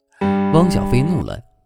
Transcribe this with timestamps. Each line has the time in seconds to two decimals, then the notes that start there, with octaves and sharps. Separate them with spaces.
0.21 G2 G3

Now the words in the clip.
汪小菲怒了，